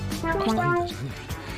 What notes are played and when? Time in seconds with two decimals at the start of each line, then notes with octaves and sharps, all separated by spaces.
0.23 E4
0.35 G4
0.46 A3
0.57 F4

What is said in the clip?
bastantes años.